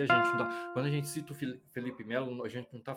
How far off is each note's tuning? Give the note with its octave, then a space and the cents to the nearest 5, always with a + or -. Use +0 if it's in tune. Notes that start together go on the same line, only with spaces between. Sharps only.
F4 -10 F5 -5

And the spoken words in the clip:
A gente não tá, quando a gente cita o Felipe Melo, a gente não está